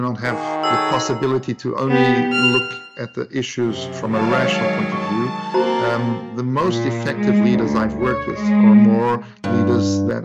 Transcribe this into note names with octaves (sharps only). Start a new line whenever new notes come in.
D#3 A#3 F#4 G#4
D#4 F#4 G#4 A4 C#5 E6
B3 G4
F6
F#2 C3
D#3 F#3 G#3 C#5 F5 A5
A5 C#6
A#3 C4 F#4 C5 A#5
A#2
G#3
D2
C#5
G#3
G2